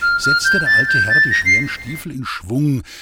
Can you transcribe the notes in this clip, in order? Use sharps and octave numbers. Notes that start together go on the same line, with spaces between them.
F6
F6
G6
A6
G6
A6
A#6
C7